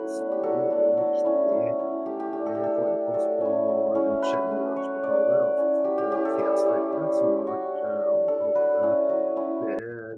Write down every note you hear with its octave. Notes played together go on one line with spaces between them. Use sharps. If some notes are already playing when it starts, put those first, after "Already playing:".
Already playing: F#3 A3 C#4 E4 B4 C#5
B3 D4
G4
F#3 A4
B3 D4
F#3
C#4 E4
F#3
C#4 E4
A3 G4
G4
D4 G4
A4
G4
A3 A4
D4
F#3 A4
C#4 E4
F#3
C#4 E4
F#3 B4
A3 C#4
F#3 C#5
A3 C#4 D5
F#3
C#4 E4
F#3 G4
G4
C#4 E4 G4
A4
G3 G4
C#4 E4
G3
C#4 E4
G3 F#4
D4
G3
D4 A4
F#3 B4
C#4 E4
F#3
C#4 E4
F#3